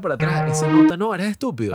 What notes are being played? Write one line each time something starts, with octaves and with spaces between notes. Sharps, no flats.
D#3
D#4